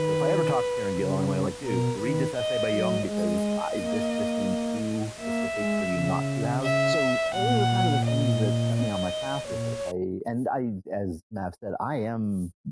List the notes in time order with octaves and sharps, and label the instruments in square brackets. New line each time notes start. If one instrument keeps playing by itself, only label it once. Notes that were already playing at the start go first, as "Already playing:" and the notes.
Already playing: [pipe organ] D#3 [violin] B4
[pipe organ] C#3
[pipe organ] B2 [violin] A#4
[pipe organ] D#3 [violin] B4
[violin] D#5
[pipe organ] F#3
[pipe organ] G#3 [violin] D#5
[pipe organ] A#3
[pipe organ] A#3 [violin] E5
[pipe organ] G#3
C#3
[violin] E5
[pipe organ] A#2 [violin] F#5
[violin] D#5
D#5
[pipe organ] A#2 [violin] C#5